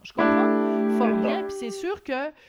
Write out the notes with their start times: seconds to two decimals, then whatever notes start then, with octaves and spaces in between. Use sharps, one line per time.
0.18 A3 D4 E4 G4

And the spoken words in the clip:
Je comprends fort bien, puis c'est sûr que